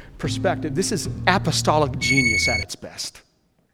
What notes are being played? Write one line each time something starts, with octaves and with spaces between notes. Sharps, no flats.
A2 C4
D#1
E2 C#3 C#7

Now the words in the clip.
perspective. This is apostolic genius at its best.